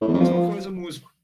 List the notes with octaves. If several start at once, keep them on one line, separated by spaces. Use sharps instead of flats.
A2
E2
F2
F3